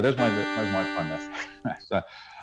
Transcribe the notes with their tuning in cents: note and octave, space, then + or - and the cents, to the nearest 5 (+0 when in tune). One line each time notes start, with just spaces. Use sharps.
D4 +10 G4 +0